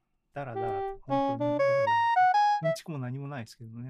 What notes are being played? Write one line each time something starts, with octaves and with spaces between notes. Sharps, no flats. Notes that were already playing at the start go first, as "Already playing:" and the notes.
G4
C#4
D4
C#5
A#5
F#5
G#5
E5